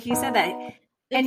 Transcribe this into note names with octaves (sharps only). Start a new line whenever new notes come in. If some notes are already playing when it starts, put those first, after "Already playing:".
B3 D#4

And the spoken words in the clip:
he said that. It and